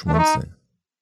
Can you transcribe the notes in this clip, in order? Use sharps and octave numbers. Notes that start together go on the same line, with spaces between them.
D4
A3
D#4